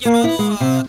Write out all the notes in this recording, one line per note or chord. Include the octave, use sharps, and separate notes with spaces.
A#3
E4
G#3
C3